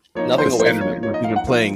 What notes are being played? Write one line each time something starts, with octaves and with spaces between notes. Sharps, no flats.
F3 A#3 D#4 C#5
C5
F3 A#3 D#4 C5
C#5
F3 A#3 D#4 C#5
D#5
F5
F#5
F3 A#3 D#4 F5